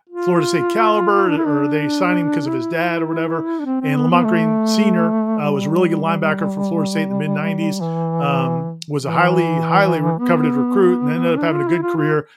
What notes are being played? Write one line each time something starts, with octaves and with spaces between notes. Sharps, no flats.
F4
D4
E4
D4
E4
D4
C4
C4
B3
B3
A3
G3
E3
E3
B3
D4
F4
E4
F4
F4